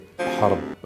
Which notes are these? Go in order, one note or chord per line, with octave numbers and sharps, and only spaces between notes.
D2 C3 F3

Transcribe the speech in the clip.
حرب